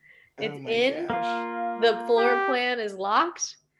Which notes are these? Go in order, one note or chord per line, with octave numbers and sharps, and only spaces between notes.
A#3 F4
G4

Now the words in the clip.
It's oh in. gosh. The floor plan is locked.